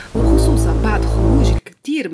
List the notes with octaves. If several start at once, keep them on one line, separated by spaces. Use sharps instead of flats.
A1